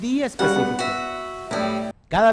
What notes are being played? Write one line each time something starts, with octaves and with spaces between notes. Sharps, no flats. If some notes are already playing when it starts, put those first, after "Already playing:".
C#3 G3 F#4 F#5
B3
F#4 E5
A2 G3 E4